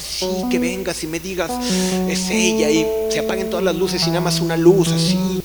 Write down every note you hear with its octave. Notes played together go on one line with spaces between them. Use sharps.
F#3
B3
B3
F#3
F#3
A3
A3
F#3
E3
E3
F#3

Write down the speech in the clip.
sí, que vengas y me digas, es ella, y se apaguen todas las luces y nada más una luz así,